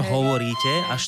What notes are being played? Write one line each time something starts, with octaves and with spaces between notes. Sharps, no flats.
E5
C6